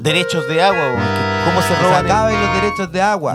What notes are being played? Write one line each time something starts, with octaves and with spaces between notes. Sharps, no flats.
A#4 C5
C#5 G#5 B6
G2 B3 E4 A#5
A4 E6
E1
D#4 F4 A#4 C#6